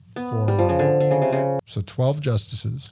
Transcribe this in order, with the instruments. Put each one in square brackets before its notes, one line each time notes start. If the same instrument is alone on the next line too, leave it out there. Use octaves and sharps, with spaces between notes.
[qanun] B3
G3
F3
C#3
D3
D3
C#3
C3
C#3